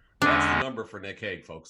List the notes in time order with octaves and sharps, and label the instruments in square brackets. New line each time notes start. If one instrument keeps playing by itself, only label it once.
[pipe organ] E2 D3 G#3 C#4 [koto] D4